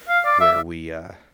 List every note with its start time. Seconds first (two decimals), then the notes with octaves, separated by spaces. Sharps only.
0.09 F5
0.25 D5
0.40 E5